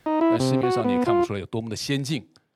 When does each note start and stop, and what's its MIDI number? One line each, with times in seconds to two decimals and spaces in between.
0.06 0.20 63
0.21 0.36 64
0.40 0.61 48
0.63 0.81 66
0.84 1.04 59
1.07 1.24 65